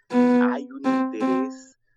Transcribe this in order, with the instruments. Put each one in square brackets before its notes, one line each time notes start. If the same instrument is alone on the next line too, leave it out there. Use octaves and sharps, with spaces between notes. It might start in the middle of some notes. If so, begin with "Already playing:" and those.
[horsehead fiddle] B3
C4
C4